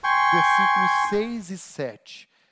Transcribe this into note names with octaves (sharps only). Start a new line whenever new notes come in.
G5 G#5 C6 C#6